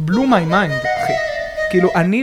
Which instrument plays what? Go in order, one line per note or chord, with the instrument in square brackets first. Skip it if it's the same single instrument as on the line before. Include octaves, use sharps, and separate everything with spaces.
[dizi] A#4
B4
D#5
D#5
F#5
F5
E5
D#5
D5
D#5
F5
E5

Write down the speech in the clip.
blew my mind, אחי. כאילו, אני